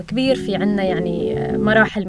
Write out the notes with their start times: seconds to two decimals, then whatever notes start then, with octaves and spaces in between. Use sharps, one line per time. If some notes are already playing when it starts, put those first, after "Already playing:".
0.10 E3
0.26 G#3 C#4 F#4
0.41 E3
0.57 G#3 C#4 F#4
0.72 A3
0.88 D#4 F#4 A4
1.03 A3
1.18 D#4 F#4 A4
1.34 C#3
1.50 G#3 C4 F#4 A4
1.65 C#3